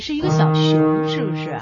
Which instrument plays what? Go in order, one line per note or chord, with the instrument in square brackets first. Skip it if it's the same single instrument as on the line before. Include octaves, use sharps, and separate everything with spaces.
[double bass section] D#3